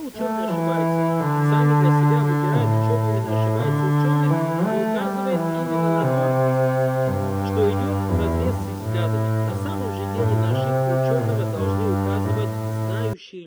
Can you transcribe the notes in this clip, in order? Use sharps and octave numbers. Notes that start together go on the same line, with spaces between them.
A3
E3
D3
D3
A2
A2
D3
E3
A3
G3
E3
E3
C3
G2
E2
G2
A2
G2
A2
C3
A2
G2
A2